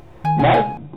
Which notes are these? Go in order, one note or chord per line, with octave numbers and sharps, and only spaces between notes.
D#3 G#5
B2 G#5
G#5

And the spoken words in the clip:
Mas